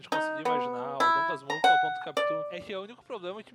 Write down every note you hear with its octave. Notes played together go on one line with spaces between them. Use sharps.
D#4
B3
E4
A#5
F#5
D5